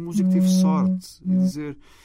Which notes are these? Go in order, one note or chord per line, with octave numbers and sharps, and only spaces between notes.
G#3
F#3
F#3